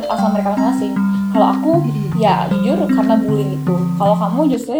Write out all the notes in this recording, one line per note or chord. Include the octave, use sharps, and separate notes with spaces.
D5
F5
G3 G5
C4 A#5
G3
C4
D3
F3
G3 C5
C4
D3
F3
F3